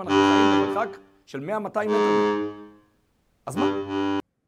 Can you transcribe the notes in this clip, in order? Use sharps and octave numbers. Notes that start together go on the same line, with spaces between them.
G2
G#2
G2
G2